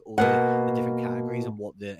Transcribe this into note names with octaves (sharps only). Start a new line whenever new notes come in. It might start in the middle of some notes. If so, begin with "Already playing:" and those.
B2 A#3 F#5